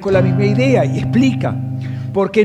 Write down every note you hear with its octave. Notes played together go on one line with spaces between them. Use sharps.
G#2 C3